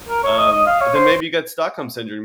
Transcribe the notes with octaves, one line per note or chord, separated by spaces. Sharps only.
A#4
C#5
D#5
D#5
F5
C#5
C5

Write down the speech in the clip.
Um, but then maybe you got Stockholm syndrome.